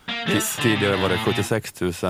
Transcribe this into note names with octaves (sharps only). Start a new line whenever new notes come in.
A#3
A3
D3
C3
G2
A2
A#2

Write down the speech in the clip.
Yes. Ti- Tidigare var det 76 000